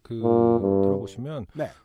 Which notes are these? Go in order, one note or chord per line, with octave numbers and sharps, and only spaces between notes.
A#2
G2